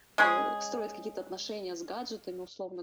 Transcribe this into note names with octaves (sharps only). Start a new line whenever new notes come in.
G#3 C#4 G#4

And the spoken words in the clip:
строят какие-то отношения с гаджетами, условно